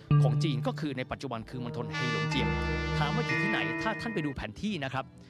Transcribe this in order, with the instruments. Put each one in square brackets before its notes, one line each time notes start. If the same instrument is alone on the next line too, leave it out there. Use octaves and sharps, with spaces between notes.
[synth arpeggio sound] D3
[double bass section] D#3
[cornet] D4
[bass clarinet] C#2 [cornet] D4 [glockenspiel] A5 C7 E7
[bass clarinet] E4 [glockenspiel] A#6 C7 D#7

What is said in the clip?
ของจีนก็คือในปัจจุบันคือมณฑลเฮหลงเจียงถามว่าอยู่ที่ไหนถ้าท่านไปดูแผนที่นะครับ